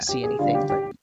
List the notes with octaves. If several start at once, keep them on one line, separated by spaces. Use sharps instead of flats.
G4
G#4
D3 G3 D4 F4
G4
G4